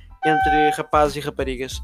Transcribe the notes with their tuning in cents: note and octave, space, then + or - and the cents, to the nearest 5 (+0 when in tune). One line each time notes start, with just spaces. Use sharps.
G5 -35